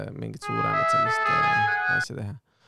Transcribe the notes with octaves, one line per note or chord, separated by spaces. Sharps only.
G#4
E5
A4
G#4
G#5
F#5